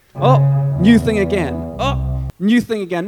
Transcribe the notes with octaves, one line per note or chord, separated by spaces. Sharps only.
C#3
E2
C2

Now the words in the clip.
Oh, new thing again. Oh, new thing again.